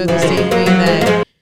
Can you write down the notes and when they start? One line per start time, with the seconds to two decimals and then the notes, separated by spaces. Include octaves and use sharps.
0.08 C#3 F3
0.22 C#3 F3
0.37 F3 G#3
0.51 F#3 A#3
0.66 F#3 A#3
0.86 F3 G#3
1.01 A#3
1.06 F3 G#3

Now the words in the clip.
The right. same way that